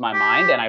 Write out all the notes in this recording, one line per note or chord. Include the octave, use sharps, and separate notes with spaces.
G4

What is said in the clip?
my mind and I